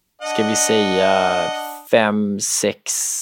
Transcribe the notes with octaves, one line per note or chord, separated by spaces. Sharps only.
D4 D#5 F#5